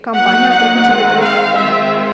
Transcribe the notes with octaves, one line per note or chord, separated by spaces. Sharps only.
F#3 A#3 D#4 F#5
F#5
D#3 G#3 C4
F5
D#3 G#3 C4 F4 E5